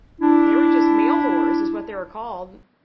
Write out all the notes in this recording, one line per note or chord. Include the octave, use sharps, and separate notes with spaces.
D4 E4